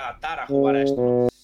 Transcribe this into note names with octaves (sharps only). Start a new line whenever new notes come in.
C#3
B2